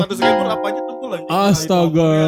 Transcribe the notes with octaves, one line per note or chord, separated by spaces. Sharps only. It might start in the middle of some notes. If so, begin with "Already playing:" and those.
D#4 F#4 C5 F5 G5 A#5